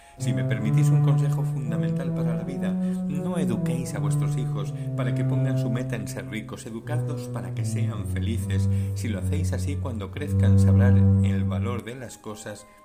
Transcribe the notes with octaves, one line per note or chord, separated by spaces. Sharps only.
C3
D3
E3
E3
F#3
F#3
E3
D3
C3
B2
A2
F#2
G2
F#2
G2